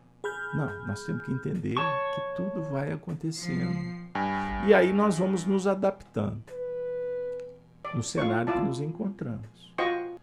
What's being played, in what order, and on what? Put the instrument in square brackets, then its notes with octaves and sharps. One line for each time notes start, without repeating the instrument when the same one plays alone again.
[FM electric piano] G#4 B5 F6 G6
[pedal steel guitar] C#5 A5 C#6
[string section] F3 C7
[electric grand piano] G2 [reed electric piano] G5 G#5 B5
[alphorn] B4
[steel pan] D5
F4 C#6
E4 F4 D5 A5
F4 F#4 C5 D#5 G5 C#6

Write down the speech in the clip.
Não, nós temos que entender que tudo vai acontecendo. E aí nós vamos nos adaptando no cenário que nos encontramos.